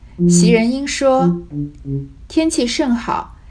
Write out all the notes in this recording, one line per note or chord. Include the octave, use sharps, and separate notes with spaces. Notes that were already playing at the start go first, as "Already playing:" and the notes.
F3
F3
D3
C#3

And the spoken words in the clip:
袭人因说：“天气甚好，